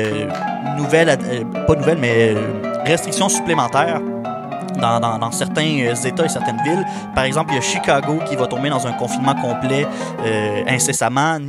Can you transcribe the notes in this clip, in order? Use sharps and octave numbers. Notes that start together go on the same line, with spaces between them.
D3
F#3 E5 F#5
G#5
A#3 F5 G5
F#2 E5 F#5
D3 D#5 F5
F#3
A#3
F#2
D3 D5 E5
F#3
C#5 D#5
A#3
A#2 C5 D5
G3
C#5 D#5
A#3
A#2 D5 E5
A#2 F#5
D#5 F5
G3
A#3
A#2 G5 A5
A#2 A5 B5
G3
A#3
A#2
D2 E5 F#5
C#3
D#5 F5
F#3
A#3 D5 E5
D2
C#3
F#3
A#3
D2
C#3 D#5 F5
F#3
A#3 F5 G5
G#2 F#5 G#5
D#3 G#5
G5 A5
G3
G#2
G#2
D#3
G3 G#5 A#5
G#2
F5 G5
G#2
D#3 D#5 F5
G3 D5 E5
G#2 D#5 F5
E2 D#5 F5
B2 D#5 F5
G#3 F5 G5
B3 F5 G5
F#5 G#5
E2
G5 A5
B2 E5 F#5
G#3 D5 E5
B3 C#5 D#5
E2 A#4 C5
B2 G#4 A#4
G#3
B3
D#2